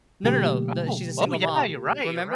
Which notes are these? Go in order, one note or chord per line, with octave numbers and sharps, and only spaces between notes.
B2 D3 F#3 A3 A#3 G4